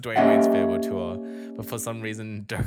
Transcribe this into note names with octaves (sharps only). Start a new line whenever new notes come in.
A#3 C#4 G4 D#5 E5 F#5